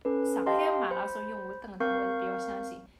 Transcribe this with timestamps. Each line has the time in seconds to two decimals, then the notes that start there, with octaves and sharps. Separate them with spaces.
0.05 C#4 A4 B4
0.46 G4 D#5 F5 G5 A5 C6
0.91 C5 B5
1.80 C4 A#4 F5 C#6 G6